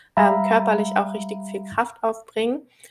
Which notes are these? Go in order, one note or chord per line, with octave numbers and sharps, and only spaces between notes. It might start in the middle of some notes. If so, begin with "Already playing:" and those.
G3 E5 F5 A#5 B5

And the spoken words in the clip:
ähm, körperlich auch richtig viel Kraft aufbringen.